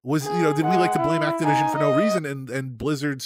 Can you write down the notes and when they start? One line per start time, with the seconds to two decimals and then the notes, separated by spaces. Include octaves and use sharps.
0.23 G#4
0.65 G#3 F#5
0.99 E4
1.43 D#4 G#5
1.76 D#5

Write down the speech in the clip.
Was you know did we like to blame Activision for no reason, and and Blizzard's